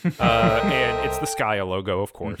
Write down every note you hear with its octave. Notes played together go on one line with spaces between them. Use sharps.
C2 A4 A#4 C5 D#5 E5 G5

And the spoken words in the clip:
uh, and it's the Skaia logo, of course.